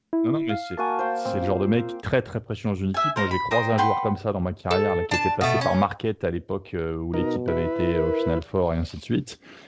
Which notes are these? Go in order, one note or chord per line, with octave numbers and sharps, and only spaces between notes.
E4
F5
A#3 F#4 G#5 A5
C5 F5 G5
A2 C4
F4
E5 G#5
D#4 A#4 C5
B5
A#4 C5 G5 D#6
B4 F#5 G5 C6
A4
D4 A5
B2 A3
C#4
B2 D#4 A#4
E4 B4
A#4